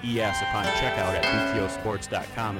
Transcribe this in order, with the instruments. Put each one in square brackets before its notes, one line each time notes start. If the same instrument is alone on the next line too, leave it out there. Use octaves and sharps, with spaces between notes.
[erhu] G5 [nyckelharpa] A#5 C6
[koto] G3 A4 [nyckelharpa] E5 A5
[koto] B3 C#4 [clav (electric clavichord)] C5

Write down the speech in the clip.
E S upon checkout at BTOsports.com